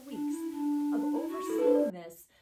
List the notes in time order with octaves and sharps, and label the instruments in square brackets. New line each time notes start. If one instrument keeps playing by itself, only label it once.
[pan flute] D4
E4
D4
E4
F#4
[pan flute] E4 [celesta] A4
[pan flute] D4 [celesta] B4
[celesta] C5
D5